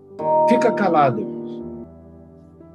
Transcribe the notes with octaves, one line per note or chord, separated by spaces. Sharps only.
A#2 D#3